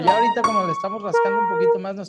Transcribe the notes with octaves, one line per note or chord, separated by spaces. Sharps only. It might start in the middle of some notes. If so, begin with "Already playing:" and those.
A#5
C#6
A#4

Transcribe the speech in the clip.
ya ahorita como le estamos rascando un poquito más, nos